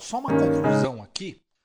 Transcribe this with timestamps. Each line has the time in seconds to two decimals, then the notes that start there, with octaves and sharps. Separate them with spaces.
0.28 G2 D#3 A#3 C#4
0.64 C#3 G#3 D#4